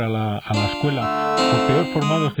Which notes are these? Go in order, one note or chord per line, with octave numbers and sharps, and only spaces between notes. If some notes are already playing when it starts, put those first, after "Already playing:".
D4 F4
D3 A3 E6
C4 D#4 F4
G#3 D#6